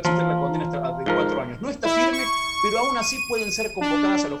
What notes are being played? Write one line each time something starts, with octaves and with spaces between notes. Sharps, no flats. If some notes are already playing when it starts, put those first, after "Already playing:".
E3 F3 F4 A5 A#5
G#2 F3 A#4 G7
E4
C#6
D#7
D4